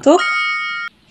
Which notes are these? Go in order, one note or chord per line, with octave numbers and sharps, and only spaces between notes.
D#6 F6 A#6 C#7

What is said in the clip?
toch?